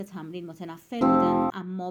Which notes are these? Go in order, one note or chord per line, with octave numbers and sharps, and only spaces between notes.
F1 F3 C4